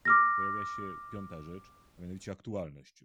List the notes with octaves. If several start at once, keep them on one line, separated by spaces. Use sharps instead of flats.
D6 F6 A#6